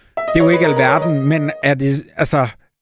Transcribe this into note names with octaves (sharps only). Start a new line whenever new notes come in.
E5
D#5
C#5
B4
A#4
A#4
C#5
D#5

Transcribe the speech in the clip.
det er jo ikke alverden, men er det, altså,